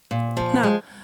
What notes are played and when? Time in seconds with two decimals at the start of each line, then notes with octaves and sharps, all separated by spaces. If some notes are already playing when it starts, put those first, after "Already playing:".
0.11 A#2
0.37 F3
0.63 G#3